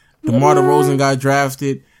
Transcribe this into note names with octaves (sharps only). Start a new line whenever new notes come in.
D#4
C#5
F#4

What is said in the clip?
DeMar DeRozan got drafted,